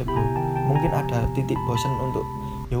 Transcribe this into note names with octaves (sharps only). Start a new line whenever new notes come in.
B5
C3 G#5 A#5
D#3 G5 A5
C3 G5 A5
C3 G#5 A#5
F3
F2
G#3
F2 A5 B5
C#2 A5 B5
C#2
C3
C#2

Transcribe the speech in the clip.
ya bro. Mungkin ada titik bosen untuk ya